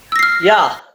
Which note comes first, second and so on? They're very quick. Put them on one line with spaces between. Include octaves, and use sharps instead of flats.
E6 A#6 C7 F6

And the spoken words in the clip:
Ja,